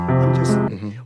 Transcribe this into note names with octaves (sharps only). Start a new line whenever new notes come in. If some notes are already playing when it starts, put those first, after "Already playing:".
Already playing: F2
C3
G#3